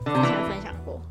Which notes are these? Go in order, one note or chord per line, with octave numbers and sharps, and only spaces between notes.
D3
C3
E3